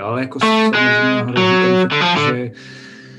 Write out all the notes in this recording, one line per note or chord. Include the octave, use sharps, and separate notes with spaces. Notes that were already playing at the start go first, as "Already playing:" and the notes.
A3
G#3
F#3
D3
F3
D3